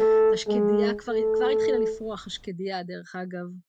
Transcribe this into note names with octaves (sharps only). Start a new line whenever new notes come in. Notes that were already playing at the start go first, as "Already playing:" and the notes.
Already playing: A3
G#3
A3